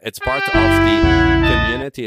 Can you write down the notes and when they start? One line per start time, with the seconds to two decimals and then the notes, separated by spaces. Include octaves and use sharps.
0.21 G4 G5
0.55 F#1 E4
1.02 A#1 E2 C#3 C#5 F#5
1.40 D#5 A5